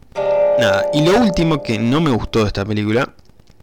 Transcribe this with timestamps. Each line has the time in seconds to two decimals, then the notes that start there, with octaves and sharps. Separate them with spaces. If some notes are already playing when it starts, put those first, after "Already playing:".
0.15 C3 F3 G#3 D4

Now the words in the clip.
Nada, y lo último que no me gustó de esta película,